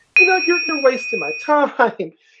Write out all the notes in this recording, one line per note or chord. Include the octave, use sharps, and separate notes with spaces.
D#7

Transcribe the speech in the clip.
you know, you're you're wasting my time.